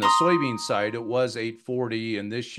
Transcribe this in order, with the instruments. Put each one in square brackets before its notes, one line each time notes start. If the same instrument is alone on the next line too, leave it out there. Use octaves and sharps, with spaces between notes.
[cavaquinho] A#5 C6 D#6